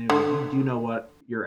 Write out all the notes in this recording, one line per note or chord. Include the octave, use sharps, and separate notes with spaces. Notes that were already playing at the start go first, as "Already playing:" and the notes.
D3